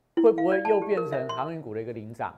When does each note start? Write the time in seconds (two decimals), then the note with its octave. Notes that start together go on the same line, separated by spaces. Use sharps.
0.17 E4
0.38 F5
0.52 D5
0.65 A5
0.82 G4
0.97 A#4
1.12 E5
1.29 C6